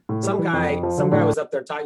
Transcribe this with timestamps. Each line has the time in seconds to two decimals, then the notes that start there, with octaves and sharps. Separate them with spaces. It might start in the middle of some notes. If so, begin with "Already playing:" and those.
0.09 A2
0.23 G3
0.39 E3
0.53 F2
0.68 F2
0.83 F3
0.98 D3
1.12 A2 D4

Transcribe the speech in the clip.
some guy, some guy was up there talking.